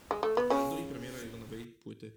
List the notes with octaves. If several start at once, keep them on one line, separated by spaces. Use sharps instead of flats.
G#3
A3
B3
C#3 C#4